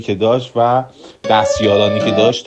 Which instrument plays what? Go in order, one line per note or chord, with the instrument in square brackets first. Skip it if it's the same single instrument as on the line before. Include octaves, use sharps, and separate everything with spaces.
[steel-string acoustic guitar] C#5
[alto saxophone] D5
[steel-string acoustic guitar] D#5
C#5
G2 D#3 E5